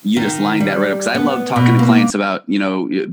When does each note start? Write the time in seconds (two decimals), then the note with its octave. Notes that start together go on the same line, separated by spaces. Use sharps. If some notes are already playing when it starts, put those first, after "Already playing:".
0.16 D#3
0.60 G3
1.15 B3
1.56 B2
1.79 A#3